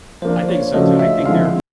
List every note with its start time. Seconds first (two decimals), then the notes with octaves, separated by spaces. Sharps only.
0.22 F3 A#3 D4 C5
0.49 C#5
0.74 C#3 F3 A3 D4 F#4 D#5
0.99 E5
1.26 D3 F3 G#3 C4 E4 F5